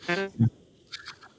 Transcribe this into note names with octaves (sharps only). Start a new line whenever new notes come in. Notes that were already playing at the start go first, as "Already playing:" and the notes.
F3
G3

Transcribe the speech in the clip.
no